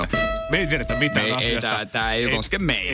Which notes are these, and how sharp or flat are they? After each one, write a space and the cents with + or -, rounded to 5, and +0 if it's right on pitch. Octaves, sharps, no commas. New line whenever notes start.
E5 -15
E5 -25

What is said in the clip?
Niin Me ei tiedetä mitään Me ei- ei asiasta. tää- tää ei koske meitä.